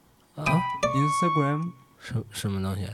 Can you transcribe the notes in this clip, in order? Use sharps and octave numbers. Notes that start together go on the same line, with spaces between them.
G5 B5 D#6
D5 C#6